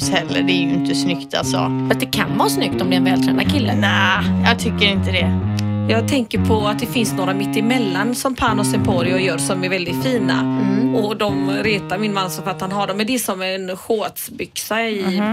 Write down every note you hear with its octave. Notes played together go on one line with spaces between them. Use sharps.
C#3
D#3
C#3
C3
C#3
D#3
C#3
A#2
C3
F#2
G#2
F2
F#2
F2
F#2
F#2
G#2
F#2
C#3
D#3
C3
C#3
C3
G#2
A#2
C3
C#3
C3
C#3
C3
C#3
D#3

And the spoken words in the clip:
speedos heller. Det är ju inte snyggt alltså. Fast det kan vara snyggt om det är en vältränad kille. Nej, jag tycker inte det. Jag tänker på att det finns några mittemellan som Panos Emporio gör som är väldigt fina. Mm. Och de retar min man så för att han har dem. Men det är som en shortsbyxa i Mhm.